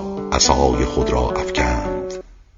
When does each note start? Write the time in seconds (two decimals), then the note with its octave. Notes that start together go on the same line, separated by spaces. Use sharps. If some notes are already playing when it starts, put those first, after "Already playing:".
Already playing: G3
0.17 D3
0.45 B3
0.73 D3
1.01 A3
1.30 F#3
1.57 D4
1.85 F#3